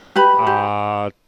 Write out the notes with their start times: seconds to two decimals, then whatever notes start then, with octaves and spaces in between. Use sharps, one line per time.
0.16 G4 B4 B5
0.47 G4